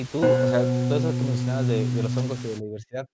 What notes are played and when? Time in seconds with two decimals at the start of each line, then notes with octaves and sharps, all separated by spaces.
0.23 B2 C5